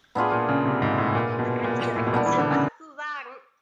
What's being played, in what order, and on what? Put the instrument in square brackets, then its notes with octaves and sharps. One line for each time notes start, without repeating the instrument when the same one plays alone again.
[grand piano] A2 [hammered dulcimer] B3 D4 F4 G#4
[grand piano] A#2
C#3
C3
G#2
A2
A#2
B2
A#2
A#2
A2
B2
[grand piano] A#2 [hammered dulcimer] G3 B3 D4
[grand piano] E3
D3
C#3